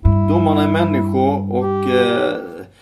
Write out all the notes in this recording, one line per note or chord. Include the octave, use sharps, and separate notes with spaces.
G2 E4
G4